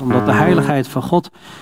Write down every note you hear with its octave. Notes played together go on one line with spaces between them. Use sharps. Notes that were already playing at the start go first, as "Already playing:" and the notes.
G#2
G#3
C#3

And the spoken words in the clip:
Omdat de heiligheid van God